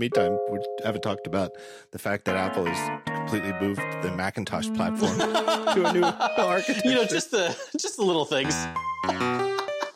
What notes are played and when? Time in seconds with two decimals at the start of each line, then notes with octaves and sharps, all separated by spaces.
0.12 G#4 C5 F5
2.28 A3 B3 C#4 F4
2.66 D3 A3 A#3 F4 A#4 B4
3.07 D#3 A#3 C#4 A#4
3.33 F#3 D#5
3.77 D#3 C#4 A#4 C5 D#5
4.48 A3
6.24 D#5
8.44 E2
8.76 C6
9.03 F#2
9.20 B2
9.39 G4
9.68 D5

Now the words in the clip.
meantime, we haven't talked about the fact that Apple has completely moved the Macintosh platform to a new architecture. You know, just the, just the little things.